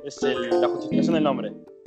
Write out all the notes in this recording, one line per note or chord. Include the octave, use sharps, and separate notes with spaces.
B3 F#4 G#4 A4 E6 F#6
C5 D#6 G6
F4 A4 C5 F#5
D#4 C5
E3 G#3 B3 D#4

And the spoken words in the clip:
Es la justificación del nombre.